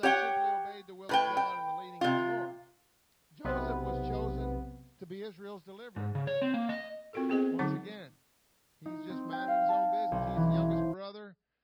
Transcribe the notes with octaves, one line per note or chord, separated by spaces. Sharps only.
G4 C#5 F#5 G5
A2 B4 G5
G5
C3 F4
B1 C3 B3
G#2
C#3
C#5
C4
A#3
D#5
C4 F4 F#4 A4 A#4
B3 C4 G#4 C5 D#5
D3 F#3 D#4 F#5 D6
D#4
C4
G5
F5
A5
B1
E3
C#4
C5